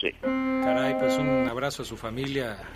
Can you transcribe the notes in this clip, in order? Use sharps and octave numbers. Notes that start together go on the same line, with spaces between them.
C4 C5
D#5 G5
C4 C5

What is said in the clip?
sí. Caray, pues un abrazo a su familia